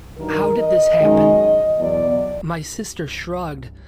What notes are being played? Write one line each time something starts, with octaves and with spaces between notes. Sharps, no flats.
G2 D#3 F#3 A#4
D#5
F#2 D#3 G#3
E2 B2 F#3 D5